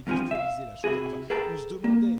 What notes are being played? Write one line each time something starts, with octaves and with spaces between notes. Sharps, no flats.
E2 G2 F3 C4 G#5
E5 F5
C3 E4 F#4 G#4
G#4 A4 B4 G5 A5 A#5
A#3